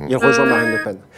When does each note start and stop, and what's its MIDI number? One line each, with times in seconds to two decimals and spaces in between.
0.22 0.61 58
0.47 0.82 63
0.47 0.82 92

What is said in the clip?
Il rejoint Marine Le Pen.